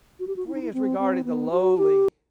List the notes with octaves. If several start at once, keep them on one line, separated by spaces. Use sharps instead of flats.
F#4
G4
F#4
E4
D#4
E4
C4
C4
B3
F#4
G4